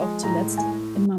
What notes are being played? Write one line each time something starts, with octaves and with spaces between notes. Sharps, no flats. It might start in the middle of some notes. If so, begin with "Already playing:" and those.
Already playing: F3 G#3
A2 A#5
A2 G#5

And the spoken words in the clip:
auch zuletzt immer